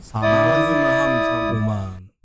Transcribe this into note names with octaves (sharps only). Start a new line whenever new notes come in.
E4 D5 D#6